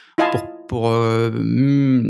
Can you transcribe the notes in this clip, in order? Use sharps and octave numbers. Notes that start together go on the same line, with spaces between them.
E4 F4 D#5 F5 G#5 A5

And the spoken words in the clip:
pour, pour